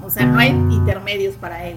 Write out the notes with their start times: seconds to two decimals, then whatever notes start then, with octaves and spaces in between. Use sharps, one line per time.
0.19 B2 D3
0.51 F#2